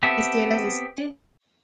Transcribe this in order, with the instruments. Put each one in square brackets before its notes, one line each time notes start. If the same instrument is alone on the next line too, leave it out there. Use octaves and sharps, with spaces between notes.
[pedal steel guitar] B3 C4 G4 A4 E5